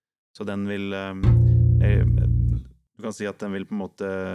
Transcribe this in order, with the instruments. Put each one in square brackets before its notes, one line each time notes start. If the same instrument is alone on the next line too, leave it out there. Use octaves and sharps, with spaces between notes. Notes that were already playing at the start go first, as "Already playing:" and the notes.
[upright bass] A#1 E2